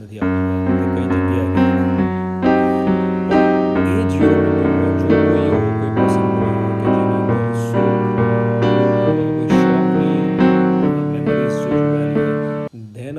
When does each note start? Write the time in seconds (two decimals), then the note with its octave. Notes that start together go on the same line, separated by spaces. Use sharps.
0.22 F#2
0.66 F#3 C4
1.10 F#2
1.55 F#3 C4
1.98 F#3
2.42 C4 D#4 G4
2.87 F#3
3.31 C4 D#4 G4
3.75 F#2
4.19 D#3 A3 D4 F#4
4.64 F#2
5.09 D#3 A3 D4 F#4
5.52 A2
5.96 G3 C4 D#4 F#4
6.41 A2
6.85 G3 C4 D#4 F#4
7.29 A#2
7.74 G3 A#3 D4 F#4
8.18 A#2
8.62 G3 A#3 D4 F#4
9.06 D#3
9.50 F#3 C4 F#4
9.94 D#3
10.39 F#3 C4 F#4
10.83 D3
11.26 A3 D4
11.71 D3
12.15 A3 D4